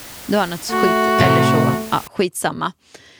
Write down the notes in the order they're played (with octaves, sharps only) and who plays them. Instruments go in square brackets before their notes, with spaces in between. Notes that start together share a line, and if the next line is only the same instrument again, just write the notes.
[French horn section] A3 [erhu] F#4
[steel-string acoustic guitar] A2 C3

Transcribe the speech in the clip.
Du har något skit eller så, ja, skitsamma.